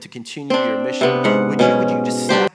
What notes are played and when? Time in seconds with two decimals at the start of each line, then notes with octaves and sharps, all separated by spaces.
0.50 C4 D4
1.01 C3 B3
1.24 G#2 F#5
1.59 B2 C#4
2.29 G2 D4 G4 C5